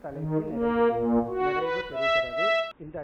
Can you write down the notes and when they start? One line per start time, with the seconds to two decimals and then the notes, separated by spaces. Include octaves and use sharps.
0.14 D#3
0.49 A#3
0.90 A#2
1.28 F#4
1.58 B4
1.93 E5
2.31 E5